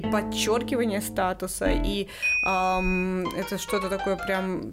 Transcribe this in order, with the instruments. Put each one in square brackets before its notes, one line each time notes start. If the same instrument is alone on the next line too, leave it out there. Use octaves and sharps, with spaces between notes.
[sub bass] G#2 [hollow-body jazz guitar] A3
[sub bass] F1 [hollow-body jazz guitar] D4 E4
[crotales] D#7
[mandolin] C6
A#4
C#5
A4
G5
F5
F4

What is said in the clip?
подчеркивание статуса, и ам, это что-то такое прям